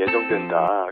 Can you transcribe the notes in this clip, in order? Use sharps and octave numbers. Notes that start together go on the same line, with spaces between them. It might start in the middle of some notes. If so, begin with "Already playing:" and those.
C4 A4
F3